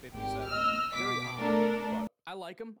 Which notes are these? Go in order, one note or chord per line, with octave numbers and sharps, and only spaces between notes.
G#1 G4
D#5 E6 F6
B2 D6 B6
A3 D4 A4 A#4